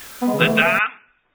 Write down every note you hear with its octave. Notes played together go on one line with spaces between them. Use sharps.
B3
G#3
C#3
E3
A3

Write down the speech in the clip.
The dam